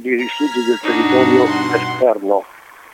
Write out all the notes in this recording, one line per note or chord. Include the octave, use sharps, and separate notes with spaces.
A#5 F6 G#6 B6
G2 B2 D4 D#4 F#4 F#5
C6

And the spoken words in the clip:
dire gli studi del territorio esterno,